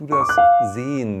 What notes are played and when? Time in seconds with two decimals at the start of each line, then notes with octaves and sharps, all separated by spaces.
0.12 C#6
0.21 D6
0.29 F#6
0.38 F5